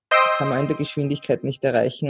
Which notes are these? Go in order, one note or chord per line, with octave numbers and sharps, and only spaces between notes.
C5 D#5 G5 C6 D#6 E6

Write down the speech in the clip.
kann man in der Geschwindigkeit nicht erreichen.